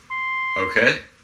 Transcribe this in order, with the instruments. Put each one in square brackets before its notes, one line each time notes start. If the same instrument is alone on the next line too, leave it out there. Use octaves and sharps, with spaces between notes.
[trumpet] C6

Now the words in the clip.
Okay.